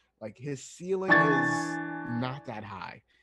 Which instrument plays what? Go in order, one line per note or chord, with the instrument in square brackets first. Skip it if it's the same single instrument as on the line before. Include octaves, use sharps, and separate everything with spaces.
[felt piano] E3 D4 G#5 C#6 G#6 A6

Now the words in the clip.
Like his ceiling is not that high.